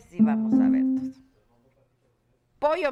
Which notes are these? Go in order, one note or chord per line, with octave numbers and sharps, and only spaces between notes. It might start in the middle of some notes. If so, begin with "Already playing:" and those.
A3
C4